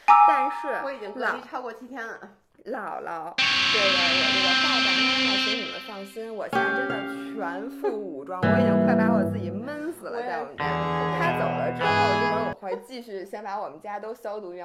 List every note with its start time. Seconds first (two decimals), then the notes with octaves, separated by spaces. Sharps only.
0.08 G#5 A#5 D6 E6
3.39 C4 C#5
6.53 C#4 G4
6.90 F5
8.43 G#2 E3 G3 A#3
10.60 E2 D3 G#4
11.24 B2
11.81 G#2 E3 B3 G#4